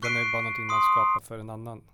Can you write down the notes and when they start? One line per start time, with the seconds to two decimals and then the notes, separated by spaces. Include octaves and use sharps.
0.03 C#6 F#6 B6 C7 D7 D#7
0.69 C6 D#6